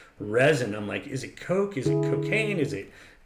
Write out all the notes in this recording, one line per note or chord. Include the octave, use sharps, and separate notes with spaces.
D3 E4 G#4